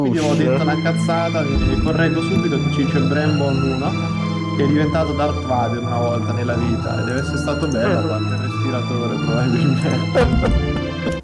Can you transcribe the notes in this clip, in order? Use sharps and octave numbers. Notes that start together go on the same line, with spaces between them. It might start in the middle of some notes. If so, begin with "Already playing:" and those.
A2 E3
G#2 E3 C6
A2 E3
A2 E3 D6
G#2 E3 E6
E2 C3 E3 E6
A2 E3 D6
F2 D3
G#2 E3 E6
A2 E3 F6
E2 C3 E3 E6
G#2 E3 D6
G#2 E3 C6
G#2 E3
E2 D3
F2 D3 D6
A2 E3
G#2 E3 D6
G#2 E3
F2 C3 E3 E6
A2 E3 F6
E2 D3
E2 D3 F6
G#2 E3 E6
G#2 E3
A2 E3 D6
A2 E3 D6
E2 D3 F6
A2 E3 E6
G#2 E3 C6
E2 B2 F5
F2 D3 D5
F2 E3 C5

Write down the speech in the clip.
quindi ho swoosh. detto una cazzata, mi correggo subito che Ciccio è Brambon 1 che è diventato Darth Vader una volta nella vita e deve essere stato bello a parte il respiratore probabilmente.